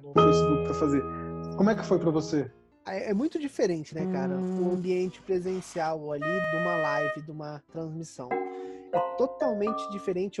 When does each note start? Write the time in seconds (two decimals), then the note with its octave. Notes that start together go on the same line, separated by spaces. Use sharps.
0.15 E2 G#4 D#5 D#6 G7
3.99 F#3
6.22 D#5
8.31 C#4 D4 F#4 A#4 F#5 G5
8.93 C5 F5 A5 A#5 C6
9.41 D#5
9.67 C#4 A4 D6